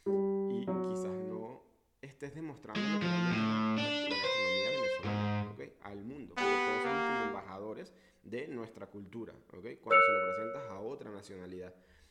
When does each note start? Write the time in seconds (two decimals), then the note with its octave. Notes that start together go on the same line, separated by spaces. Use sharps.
0.06 G3
0.67 F#3
2.76 G#3
3.02 F3
3.31 A2
3.77 D4
4.11 B4
4.24 C5
5.04 G#2
6.37 B3 G4 F#5
6.84 A#3
9.90 A#4 C#5 E6 F#6 C#7 F7